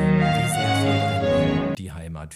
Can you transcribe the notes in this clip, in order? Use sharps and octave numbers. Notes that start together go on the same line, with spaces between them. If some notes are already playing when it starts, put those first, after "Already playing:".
Already playing: D#2 D#3 F#3
F5
G#2 D#3 G#3 C#4 F#5
F5
G#1 F#2 D#3 G#3 B3 C#5